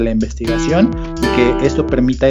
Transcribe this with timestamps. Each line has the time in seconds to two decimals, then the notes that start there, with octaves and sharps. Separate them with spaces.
0.47 E3
0.81 E4
1.23 G3 A4 B4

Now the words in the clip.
la investigación y que esto permita